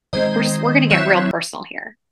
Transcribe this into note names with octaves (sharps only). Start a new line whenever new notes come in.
D#3 G#3 C4 C5 D#5
F#3 C4 E4 C#5 E5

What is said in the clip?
we're just we're going to get real personal here.